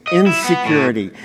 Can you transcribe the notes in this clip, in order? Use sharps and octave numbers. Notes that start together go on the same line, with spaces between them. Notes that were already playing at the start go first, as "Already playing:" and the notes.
D#5
E4
B3
A2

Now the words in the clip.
insecurity,